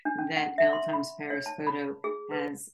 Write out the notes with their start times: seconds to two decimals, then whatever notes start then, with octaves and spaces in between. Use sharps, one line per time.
0.05 D4
0.19 C#4
0.37 F#5
0.58 E5
0.73 C6
0.93 B5
1.30 C#5
1.46 A5
1.67 B5
2.04 G#4
2.31 B4